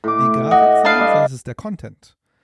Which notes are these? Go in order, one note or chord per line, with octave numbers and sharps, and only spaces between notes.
A2 D6
F#4 D#5
D4 B4 F5
G3 D#5